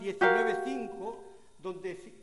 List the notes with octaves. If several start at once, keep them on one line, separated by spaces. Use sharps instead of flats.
F#4 G4 A#4 F5